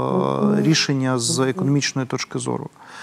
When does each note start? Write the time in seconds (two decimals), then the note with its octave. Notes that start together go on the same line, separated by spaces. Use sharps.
0.12 F#3
0.39 G#3
1.27 E3
1.56 F#3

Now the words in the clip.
рішення з економічної точки зору.